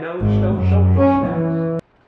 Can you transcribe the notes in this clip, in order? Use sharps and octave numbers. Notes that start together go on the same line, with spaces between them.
G#1
F#2
C#4
E3